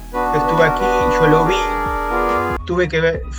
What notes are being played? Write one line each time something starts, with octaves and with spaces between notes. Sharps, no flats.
B3 D4 F#4 B4
B4
B4
A#4
B3 D4 F#4 B4
D4 G#4 A#4 D5
B3 F4 G#4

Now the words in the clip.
yo estuve aquí, yo lo vi, tuve que ver,